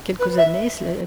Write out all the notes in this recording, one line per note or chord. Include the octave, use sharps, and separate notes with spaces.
B4
E5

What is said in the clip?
quelques années. La